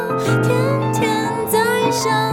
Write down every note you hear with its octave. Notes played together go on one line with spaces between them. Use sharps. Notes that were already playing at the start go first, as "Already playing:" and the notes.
Already playing: F3 A3 G6
C3 D#6
F6
F3
A3 C6
A5
A3 A5
G5
A2 A#5
A3 A#5
C3 A#5
C6
C3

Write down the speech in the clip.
天天在想